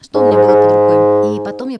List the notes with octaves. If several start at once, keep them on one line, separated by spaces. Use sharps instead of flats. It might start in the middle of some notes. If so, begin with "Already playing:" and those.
G#2
G#2
G#2